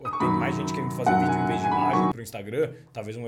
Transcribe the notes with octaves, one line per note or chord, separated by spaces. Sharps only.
D#6
C#6
F#2 D#3 F#3 B5
F#2 D#3 F#3 F#5
G#5
G#5
G#5
B5
D#3 F#3 C#6